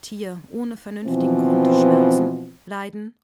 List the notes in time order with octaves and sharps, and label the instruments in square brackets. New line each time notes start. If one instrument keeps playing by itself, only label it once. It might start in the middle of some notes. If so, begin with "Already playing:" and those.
[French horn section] B2 E3 F3 C4